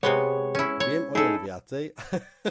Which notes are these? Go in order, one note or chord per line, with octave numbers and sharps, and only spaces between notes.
C3 G#3 B3 C#5
C#4 E4
C#5
D#4 E4 G#4 A4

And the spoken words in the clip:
viem o ňom viacej,